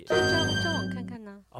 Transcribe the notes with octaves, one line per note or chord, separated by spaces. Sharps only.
G#1 F#2 F#4 A#4 D#5 G6